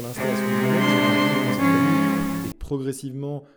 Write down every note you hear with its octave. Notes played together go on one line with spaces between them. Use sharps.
C3 G#3
D4 C6
G#2 F3 C#4